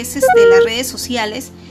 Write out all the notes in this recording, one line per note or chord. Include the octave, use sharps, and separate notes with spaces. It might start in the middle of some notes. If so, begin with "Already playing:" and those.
C5
F#5
A#4